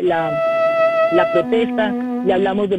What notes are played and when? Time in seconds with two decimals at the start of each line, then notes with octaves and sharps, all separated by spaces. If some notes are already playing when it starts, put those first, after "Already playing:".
0.10 E5
1.45 B3